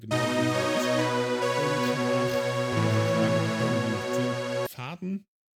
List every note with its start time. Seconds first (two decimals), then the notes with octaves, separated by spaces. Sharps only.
0.11 B2 D#4 D#5
0.54 C#5
0.98 B2 B4
1.42 C#5
1.86 B2
2.72 A2 E3
3.59 B2 C#5